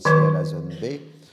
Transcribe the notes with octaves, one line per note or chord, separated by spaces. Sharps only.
D#3 F#3 C5 C#6